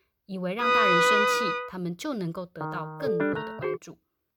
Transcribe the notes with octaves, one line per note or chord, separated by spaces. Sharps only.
B4 D#6
D#3
A4 D5
G3 D4
A3 A#5 F#6
F#4 G#4 C5